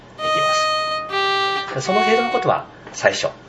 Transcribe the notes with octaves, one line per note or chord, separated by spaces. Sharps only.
D#5
G4
F#4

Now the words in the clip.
いきます。その程度のことは最初